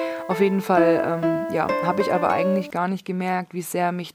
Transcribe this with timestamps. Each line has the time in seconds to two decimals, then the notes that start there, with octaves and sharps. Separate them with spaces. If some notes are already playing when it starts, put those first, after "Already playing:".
Already playing: E4 C5
0.31 A4
0.77 E4
1.23 E4
1.69 D4 C5
2.00 C5
2.15 D4
2.30 C#5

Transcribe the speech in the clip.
Auf jeden Fall, ähm, ja, habe ich aber eigentlich gar nicht gemerkt, wie sehr mich